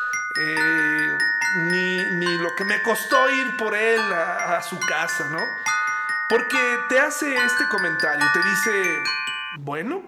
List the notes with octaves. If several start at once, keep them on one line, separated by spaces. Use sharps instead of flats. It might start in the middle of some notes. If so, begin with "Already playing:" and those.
Already playing: D#6 F#6
C7
A#6
A#5 F#6 A6
A6
A6
A#6
A#5 F#6 C7
A#6
A6
C6 G6
A#6
A6
C6 F#6 A6
A5 D6 G6 A6
C7
C6 F#6 C7
A6
A#6
A5 D#6 F#6 C7
C7
A#6
A6
A5 D6 F#6
A5 C6 F#6 A6
G6
A6
A6
A5 D6 F#6 A#6
A6
C7
D7
C6 G6 D#7
F#7